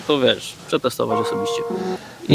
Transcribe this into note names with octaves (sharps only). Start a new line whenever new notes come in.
A#4 F5 C6 C#6
F#3